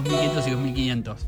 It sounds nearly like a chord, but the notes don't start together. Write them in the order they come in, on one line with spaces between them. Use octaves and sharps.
B4 F#4 E5 G4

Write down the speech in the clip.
2.500 y 2.500.